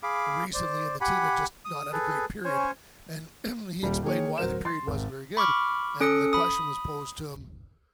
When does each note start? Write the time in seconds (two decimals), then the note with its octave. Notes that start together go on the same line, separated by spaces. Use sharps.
0.03 G#4 F5 B5 D6
0.54 C5 D5
1.01 G4 F#5 G#5 B5
1.65 D#6
1.92 G#4 A4 B4
2.45 C#4 C5 C#5 G#5
3.83 D#1 G3
4.03 D#3 A#3 G#4 C#5
4.38 D1 F#3 A#4 C5 E7
4.65 C6 A6
4.87 G#1
5.37 B5 C#6 D6 F6
6.00 C#4 A4 D#6 C#7
6.33 B5 D#6